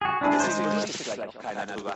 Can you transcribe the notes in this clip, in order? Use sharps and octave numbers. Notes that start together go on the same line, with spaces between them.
F#4 G#4
D4 E4 G#4
G#3 D#4 C5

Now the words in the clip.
Deswegen berichtet vielleicht auch keiner darüber.